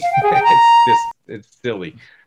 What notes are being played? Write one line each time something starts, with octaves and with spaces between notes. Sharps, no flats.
F5
G5
G#4
G5
A#5